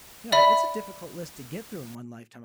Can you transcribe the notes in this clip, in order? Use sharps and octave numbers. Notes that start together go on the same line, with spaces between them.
D5 E5 B5